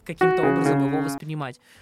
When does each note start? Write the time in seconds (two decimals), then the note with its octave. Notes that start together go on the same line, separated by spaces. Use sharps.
0.21 F#4
0.43 C#3
0.66 C#3